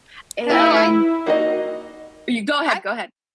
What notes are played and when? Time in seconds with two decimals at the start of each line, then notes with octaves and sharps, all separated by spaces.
0.50 B3 D#4 E4 G4 B4 E5
1.26 A#3 D#4 F#4 B4 D#5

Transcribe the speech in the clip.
And oh, I, you go ahead, I, go ahead.